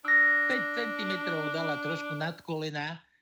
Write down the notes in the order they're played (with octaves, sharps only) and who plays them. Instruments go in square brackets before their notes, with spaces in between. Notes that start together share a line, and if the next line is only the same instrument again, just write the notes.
[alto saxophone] D4 [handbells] E6 A#6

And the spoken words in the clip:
5 cm dala trošku nad kolená,